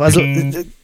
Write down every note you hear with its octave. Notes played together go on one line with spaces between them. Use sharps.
G#2
D#3
C#3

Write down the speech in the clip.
Also, äh,